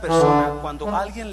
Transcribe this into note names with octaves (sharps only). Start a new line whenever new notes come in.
E3
D3
G#3